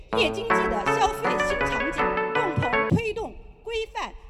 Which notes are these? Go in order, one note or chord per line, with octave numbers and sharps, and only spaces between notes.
A2
F#3 A3 E4
C#3 A4
F#3 B3 D4
D5
C#5
C#3 B4
B4
C#5
F#3 B3 D4 A4
A4
D3 B4
B4
A3 C#5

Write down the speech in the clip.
夜经济的消费新场景，共同推动规范